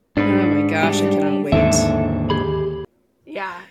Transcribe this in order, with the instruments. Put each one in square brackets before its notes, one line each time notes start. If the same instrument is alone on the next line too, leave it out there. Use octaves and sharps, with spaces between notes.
[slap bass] G#2 [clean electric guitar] D4 B4
[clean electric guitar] G3 D4 G4
[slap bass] D#2 G#2 D3 [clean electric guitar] A4 E5
[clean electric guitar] G4 G#4 B5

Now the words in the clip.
oh my gosh, It's I cannot amazing. wait. Yeah.